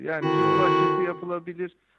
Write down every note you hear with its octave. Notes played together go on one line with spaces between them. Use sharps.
D3 D#3 C4 E4 F#4